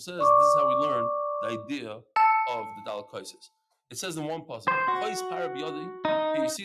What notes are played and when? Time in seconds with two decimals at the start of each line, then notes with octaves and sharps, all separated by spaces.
0.19 D5 C#6 D6
2.16 A5 E6 C#7
4.68 C5
4.88 F#4
6.05 D#4